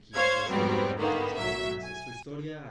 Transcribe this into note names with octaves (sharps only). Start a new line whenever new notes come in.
C5 C#5 F5 G#6
F2 G#2 F#3 G3 B3 C4
D3 D#3 A#3 B3
B1 F#3 E5
G#5